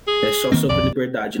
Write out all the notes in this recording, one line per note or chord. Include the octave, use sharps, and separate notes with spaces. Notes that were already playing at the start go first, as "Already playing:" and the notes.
G#4
D#3 A#3 C4
B1 F2 D5